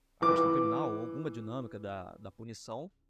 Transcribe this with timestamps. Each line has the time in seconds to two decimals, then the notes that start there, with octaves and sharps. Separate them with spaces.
0.22 E3 D6